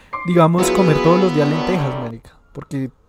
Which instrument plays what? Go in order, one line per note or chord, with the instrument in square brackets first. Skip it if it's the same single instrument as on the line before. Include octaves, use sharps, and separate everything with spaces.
[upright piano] C6 D6 C7
[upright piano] F#3 E4 F4 [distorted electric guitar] B3 [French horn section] G#4 B4
[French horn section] F#2 D3 G3